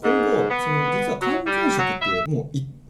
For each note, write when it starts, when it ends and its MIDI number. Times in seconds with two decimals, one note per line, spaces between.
0.04 0.49 44
0.50 1.13 59
1.21 1.38 54
1.47 1.74 55
1.79 1.95 54
2.02 2.22 76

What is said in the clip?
今後その実は完全食ってもうい